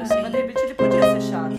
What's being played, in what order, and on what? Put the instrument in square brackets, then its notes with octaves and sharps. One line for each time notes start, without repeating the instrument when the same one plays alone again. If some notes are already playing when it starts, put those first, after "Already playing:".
Already playing: [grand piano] A#2 G#3
D#5
C5
C5
C3 G#3 C5
C5
D#5